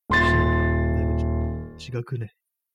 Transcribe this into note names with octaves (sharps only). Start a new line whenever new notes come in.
D#1 C6 A6